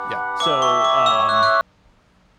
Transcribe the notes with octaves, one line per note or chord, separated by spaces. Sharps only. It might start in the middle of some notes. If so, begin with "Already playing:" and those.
Already playing: D4 G4 B4 F#5
E4 A4 E5 G5 D6
C#6
D6
E4 G4 C#5 E5 E6
F#6
F#6